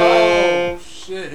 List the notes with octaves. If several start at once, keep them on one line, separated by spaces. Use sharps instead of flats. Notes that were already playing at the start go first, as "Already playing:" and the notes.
Already playing: F3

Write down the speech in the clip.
Oh shit!